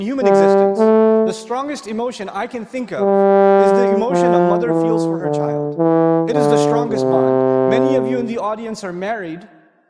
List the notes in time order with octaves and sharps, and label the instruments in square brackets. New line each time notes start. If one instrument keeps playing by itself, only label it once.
[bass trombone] G3
A3
G3
F3
E3
D3
E3
D3
C3